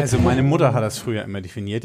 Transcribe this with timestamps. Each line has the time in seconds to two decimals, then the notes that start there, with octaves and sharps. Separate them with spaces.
0.12 A2
0.18 F#2
0.23 F3
0.29 C#3